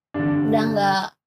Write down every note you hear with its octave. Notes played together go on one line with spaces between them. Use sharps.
G2 D3 D4